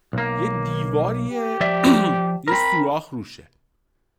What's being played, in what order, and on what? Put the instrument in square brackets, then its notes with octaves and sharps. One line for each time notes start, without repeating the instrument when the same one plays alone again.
[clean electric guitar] B1 A#3
[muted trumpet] G4
[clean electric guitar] F3 D5 E5
[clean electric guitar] C4 A#4 [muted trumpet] B5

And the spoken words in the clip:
یه دیواریه یه سوراخ روشه.